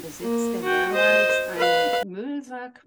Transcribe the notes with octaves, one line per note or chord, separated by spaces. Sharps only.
A#3
F#4 G5
C5 D#5
B4 F5